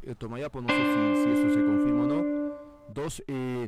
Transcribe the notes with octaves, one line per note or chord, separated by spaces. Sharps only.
D4 C5